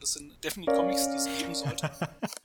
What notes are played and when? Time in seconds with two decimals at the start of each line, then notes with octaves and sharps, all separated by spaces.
0.67 C#4 A#4 C#5 D5 F5